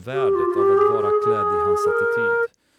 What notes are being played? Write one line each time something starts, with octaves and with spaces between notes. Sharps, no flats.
G4
F4
F4
G4
G#4
G#4
G#4
A#4